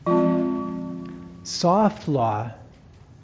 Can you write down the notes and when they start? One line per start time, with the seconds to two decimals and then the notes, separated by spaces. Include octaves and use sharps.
0.07 F3 G#3 C4 F4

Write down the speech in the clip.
Soft law